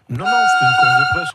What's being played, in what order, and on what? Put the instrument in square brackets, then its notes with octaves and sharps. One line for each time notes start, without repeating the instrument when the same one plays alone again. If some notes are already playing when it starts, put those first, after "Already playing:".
[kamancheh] F#5 F6